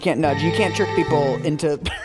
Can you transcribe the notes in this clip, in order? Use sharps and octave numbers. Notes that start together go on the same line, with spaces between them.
G#2 E3 G4 A4 A#6
C3 D#3 B3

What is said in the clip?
can't nudge. You can't trick people into